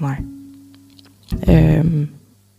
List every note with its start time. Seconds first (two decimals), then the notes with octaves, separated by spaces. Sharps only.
0.18 C#4
1.32 F#2
1.47 B1
1.71 D4
1.86 D3